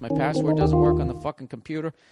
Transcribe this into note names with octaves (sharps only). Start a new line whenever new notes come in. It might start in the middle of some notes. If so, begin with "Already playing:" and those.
D#3 C#4
D#3 C4
D#4
D#2 G4
F4
D#2